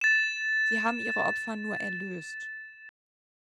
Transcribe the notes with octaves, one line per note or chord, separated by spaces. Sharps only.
A6 E7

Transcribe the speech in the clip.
Sie haben ihre Opfer nur erlöst